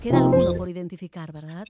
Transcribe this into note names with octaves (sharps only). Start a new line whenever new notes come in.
C3 F3 C4 D#4
F2 C5